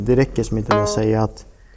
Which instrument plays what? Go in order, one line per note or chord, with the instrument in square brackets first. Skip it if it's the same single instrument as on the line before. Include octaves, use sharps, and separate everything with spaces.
[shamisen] G#3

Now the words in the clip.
Det räcker som inte med att säga att